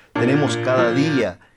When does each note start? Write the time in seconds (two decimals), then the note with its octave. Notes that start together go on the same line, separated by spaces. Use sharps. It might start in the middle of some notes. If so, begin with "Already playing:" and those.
0.15 A#2 D4
0.47 A#2
0.78 F3